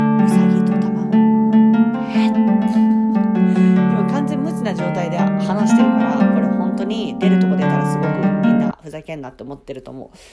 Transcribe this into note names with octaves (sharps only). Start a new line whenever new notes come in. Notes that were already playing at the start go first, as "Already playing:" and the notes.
Already playing: D3 A3
G3
F#3
G3
A3
A3
A#3
C4
A3
A3
G3
A3
A3
G3
F#3
F#3
D3
D#3
G3
A3
A#3
C4
A#3
G3
F#3
D3
D#3
G3
A#3